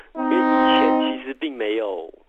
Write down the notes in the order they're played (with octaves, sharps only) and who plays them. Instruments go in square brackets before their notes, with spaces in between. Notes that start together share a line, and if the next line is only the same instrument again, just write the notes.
[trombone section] C4 D#4